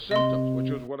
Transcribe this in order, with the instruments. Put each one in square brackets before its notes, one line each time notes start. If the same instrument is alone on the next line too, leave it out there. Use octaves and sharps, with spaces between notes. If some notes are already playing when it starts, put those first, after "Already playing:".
[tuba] C3 [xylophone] D#5 C6